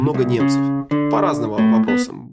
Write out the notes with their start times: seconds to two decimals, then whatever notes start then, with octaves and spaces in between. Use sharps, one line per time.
0.14 C2
0.40 C#3
0.91 D3
1.58 A2
1.88 B3